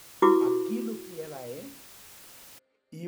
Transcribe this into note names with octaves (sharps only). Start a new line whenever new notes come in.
E4 F#4 G4 B4 D6